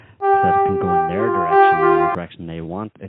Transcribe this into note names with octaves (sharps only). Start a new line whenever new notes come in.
G4
G4
F4
G4
F4